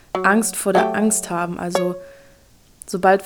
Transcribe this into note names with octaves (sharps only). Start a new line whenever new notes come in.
F#3
F#3 A3 G4
C#5